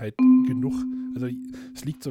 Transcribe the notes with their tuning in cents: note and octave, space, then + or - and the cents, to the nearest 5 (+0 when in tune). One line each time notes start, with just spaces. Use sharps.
C4 -40